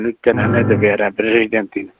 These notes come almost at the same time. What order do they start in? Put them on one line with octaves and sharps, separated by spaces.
B2 G#2 D3 G3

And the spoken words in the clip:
nyt häneltä viedään presidentin